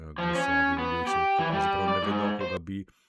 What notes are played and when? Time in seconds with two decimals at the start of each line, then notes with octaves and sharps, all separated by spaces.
0.18 F3
0.35 C#4
0.78 B3
1.07 G4
1.39 E3
1.52 G3
1.88 D5
2.03 G#2
2.41 C5